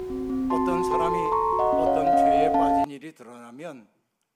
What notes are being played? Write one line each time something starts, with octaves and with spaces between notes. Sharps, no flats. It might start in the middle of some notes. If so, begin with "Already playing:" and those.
Already playing: F#4
C4
C4
F#4 A5 C6
F#4
A4 A5 C6
A4
C6
A4 A#5 C#6
F#4
D#5 F#5
C#4
C#5 F5
A4
F5
C#4 D#5 F#5
A4
C#4 F5 A5